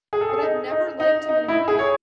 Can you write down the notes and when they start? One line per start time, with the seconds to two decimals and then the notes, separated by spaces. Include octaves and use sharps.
0.13 G#4
0.21 A4
0.30 G#4
0.42 D#4
0.71 D#4
1.00 D#4
1.29 D#4
1.48 E4
1.68 G#4
1.79 C#5